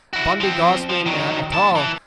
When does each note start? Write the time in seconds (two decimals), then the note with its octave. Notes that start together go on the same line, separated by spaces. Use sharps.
0.13 E4 F#4
0.41 F3 C4
0.90 F3
1.06 D#3 F#3
1.52 A#2 A5
1.75 E3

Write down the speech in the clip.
Bundy, Gausman, uh, et al.